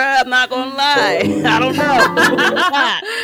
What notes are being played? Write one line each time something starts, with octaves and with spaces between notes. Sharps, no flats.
G4 A#4 B4 C#5 D5
G#2 D#3 C#4
F3 C4 C#5 A5 D6 B6
A3 C#4 F4 B4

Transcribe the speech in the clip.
I'm not gonna lie. I don't know. I,